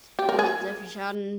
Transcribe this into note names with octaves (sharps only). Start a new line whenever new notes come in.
G4
A#4
G#4